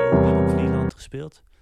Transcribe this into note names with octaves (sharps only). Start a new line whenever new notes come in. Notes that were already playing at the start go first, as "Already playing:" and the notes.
Already playing: A#4 C#5
E2 C3 G3